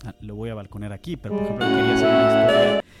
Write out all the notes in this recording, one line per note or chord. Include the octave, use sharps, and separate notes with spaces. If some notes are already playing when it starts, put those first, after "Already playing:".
G3 G#3
A2 C#4 F#4 F#5
A2 E5
G#3 D5